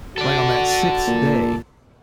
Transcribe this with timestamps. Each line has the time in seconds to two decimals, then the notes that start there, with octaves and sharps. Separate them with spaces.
0.18 F#4 A4 D5
1.07 A#2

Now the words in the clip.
right? On that sixth day,